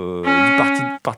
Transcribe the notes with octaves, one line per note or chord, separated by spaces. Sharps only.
C#4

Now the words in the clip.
du parti, par